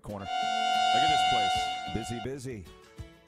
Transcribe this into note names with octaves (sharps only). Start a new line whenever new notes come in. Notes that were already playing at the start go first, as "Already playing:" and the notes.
F5 F#5